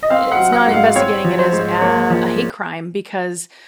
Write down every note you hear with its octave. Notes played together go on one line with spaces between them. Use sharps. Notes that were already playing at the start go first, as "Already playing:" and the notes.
D#5
C4 F5
F#5
F#3
F#5
G#2
F5
C4 C#5
F3
C5
G#2
A#3 C#5
F3